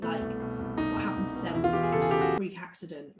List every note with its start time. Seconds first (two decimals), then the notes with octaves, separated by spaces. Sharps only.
0.02 B2 A3
0.20 C2
0.40 B2
0.59 C2
0.78 C2 D#4
0.97 C2
1.16 C2
1.35 B2
1.54 E2 E4
1.64 F4
1.73 E3 G4
1.83 G#4
1.92 C#3 A4
2.02 G#4
2.11 C#3 G4
2.21 F#4